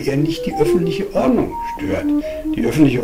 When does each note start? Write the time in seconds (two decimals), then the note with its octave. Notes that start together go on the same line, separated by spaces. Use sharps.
0.17 E4
0.36 B4
0.52 G5
0.64 F4
0.80 G4
1.15 B3
1.51 A#5
1.79 D4
2.01 D4
2.23 D#5
2.44 D#4
2.59 A#3